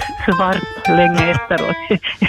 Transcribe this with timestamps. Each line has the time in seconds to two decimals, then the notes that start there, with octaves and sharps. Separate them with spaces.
0.01 G#5
0.32 C5
0.53 A4
0.85 G5
1.18 A#3
1.58 E4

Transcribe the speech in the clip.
svart länge efteråt i